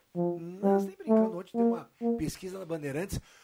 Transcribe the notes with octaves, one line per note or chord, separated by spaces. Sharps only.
F3
G3
A3
A#3
A#3